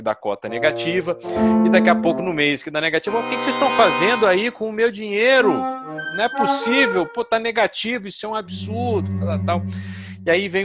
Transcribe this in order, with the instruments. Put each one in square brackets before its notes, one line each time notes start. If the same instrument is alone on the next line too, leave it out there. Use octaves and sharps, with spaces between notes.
[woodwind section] A#2
A2 F3
[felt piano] A3
[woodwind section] C3
[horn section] C3 B3 C4 D#4
[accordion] C4
D#3
G6
C#4
A#4
[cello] G2 F#3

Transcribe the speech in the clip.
dá cota negativa e daqui a pouco no mês que dá negativa, o que vocês estão fazendo aí com o meu dinheiro? Dinheiro. Não é possível, pô, tá negativo, isso é um absurdo, tal, tal. E aí vem